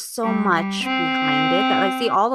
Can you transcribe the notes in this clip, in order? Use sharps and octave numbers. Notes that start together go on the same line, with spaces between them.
G3
G3
C4